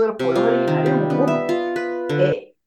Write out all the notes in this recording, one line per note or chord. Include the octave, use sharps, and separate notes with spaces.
C3
F4
D#3
G3
B3
E5
F4
B4
D3